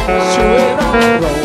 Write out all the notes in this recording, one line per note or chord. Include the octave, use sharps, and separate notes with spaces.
F#3
A#3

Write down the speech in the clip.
ช่วยเราโร